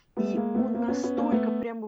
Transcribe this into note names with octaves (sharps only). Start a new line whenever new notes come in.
A3 B3
G#3 A#3
A3 B3
A#3 C4
B3 C#4
B3 C#4
A#3 C4
A3 B3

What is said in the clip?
И он настолько прямо